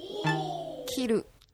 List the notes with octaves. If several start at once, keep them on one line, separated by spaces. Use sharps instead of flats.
D#3 A5 A6